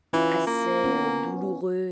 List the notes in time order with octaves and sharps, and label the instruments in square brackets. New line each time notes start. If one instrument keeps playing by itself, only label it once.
[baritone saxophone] E3 [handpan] C#4 E4 F4
[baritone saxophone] A#3
[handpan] B3 C#4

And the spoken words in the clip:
assez euh, douloureux